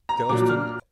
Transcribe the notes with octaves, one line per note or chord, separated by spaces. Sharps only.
A#5
A#2 F#3 D4 D6
F6